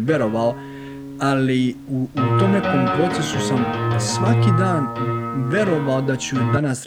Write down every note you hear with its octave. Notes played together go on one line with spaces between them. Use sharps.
C#3
A#2
D#2 D#3
F#2 F#3
F#2 F#3
D#2 D#3
G#2 G#3
D#2 D#3
A#2
G#2
A#2
A#2
A#2
C#3
D#2 D#3
A#2